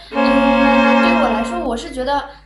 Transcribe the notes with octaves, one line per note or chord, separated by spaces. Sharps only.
A#3 C#4 C5